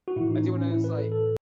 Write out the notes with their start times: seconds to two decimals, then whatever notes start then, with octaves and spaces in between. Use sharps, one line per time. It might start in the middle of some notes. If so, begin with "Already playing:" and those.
0.08 F#4
0.16 A2 E3 E4
0.30 D#4
0.44 C#4
0.57 C#4
0.70 E4
0.84 B4
0.98 A4
1.12 A4